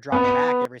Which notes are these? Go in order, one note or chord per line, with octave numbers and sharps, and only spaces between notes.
B3